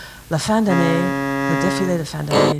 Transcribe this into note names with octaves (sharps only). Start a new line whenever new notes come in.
C#3
C2 G#2 B2 D3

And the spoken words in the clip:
la fin d'année, le défilé de fin d'année